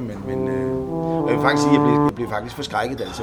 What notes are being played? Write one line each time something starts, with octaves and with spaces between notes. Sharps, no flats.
C3
E3
D3